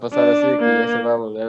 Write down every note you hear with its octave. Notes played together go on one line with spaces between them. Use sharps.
D4
A#3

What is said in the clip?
pasar así, de que ya se va a volver